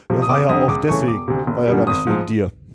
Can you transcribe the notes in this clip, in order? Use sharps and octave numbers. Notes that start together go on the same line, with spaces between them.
C3 F3
D#6
F1 D6
F2 D3 D#6
C#2 D6
C#3 E3 A3 C#6
E1 D6
D2 C3
F#1
F#2 D3 G3
G#1 D#6
G#2 F3